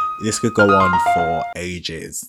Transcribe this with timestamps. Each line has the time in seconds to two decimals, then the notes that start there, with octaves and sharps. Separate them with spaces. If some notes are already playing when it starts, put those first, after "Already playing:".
Already playing: D#6
0.59 F6
0.69 D#6
0.80 C6
0.93 A#5
1.06 F5
1.18 F5